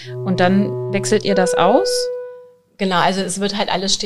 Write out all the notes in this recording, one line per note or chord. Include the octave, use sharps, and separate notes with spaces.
B2
B4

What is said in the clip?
Und dann wechselt ihr das aus Genau, also es wird halt alles.